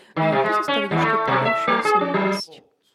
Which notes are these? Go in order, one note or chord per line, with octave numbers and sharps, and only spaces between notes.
D#3
C3
G#3
C#4
D#2
A3
B2
E5
A3
G#4
C#4
F#3